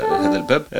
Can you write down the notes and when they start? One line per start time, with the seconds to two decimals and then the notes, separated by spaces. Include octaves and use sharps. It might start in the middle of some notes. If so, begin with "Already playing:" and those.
0.03 A4
0.10 G4
0.18 D4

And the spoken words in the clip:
هذا الباب.